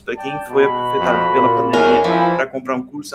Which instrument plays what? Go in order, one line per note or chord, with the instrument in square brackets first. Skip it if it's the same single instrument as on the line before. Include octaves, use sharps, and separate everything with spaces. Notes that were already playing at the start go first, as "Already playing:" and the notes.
[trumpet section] D5 G5 A5
[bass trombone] B2 [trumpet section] F#4 B5
[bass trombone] F2
A#2
[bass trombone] E2 [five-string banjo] C#4 A#4
[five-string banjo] E3 [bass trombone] F3 [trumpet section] E4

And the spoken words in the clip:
para quem foi afetado pela pandemia para comprar um curso.